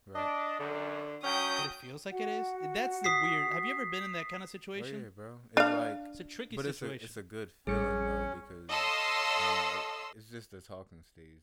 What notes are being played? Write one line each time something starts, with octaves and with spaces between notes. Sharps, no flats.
D4 D#5
F#2 D3
F#3 C#4 G5 D#6 G6
F#4 F#5
D#6 B6 C7
D4 F5
A1 G3 C#4 G#4 C#7
A4 C#5 D#5 F5 C6 E6